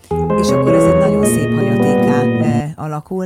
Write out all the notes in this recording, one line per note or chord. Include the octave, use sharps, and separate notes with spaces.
E2 G#4
G#3 C5
C3 C#5
E3 C#5
E2
G#3
A#2 D#5
A#2
G3
B3
A#2
A#2
A2